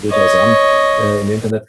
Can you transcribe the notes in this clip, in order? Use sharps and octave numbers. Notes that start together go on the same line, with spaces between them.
C#5 D#5